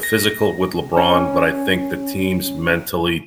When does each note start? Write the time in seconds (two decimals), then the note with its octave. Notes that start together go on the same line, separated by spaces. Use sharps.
0.03 A#6
0.97 C#4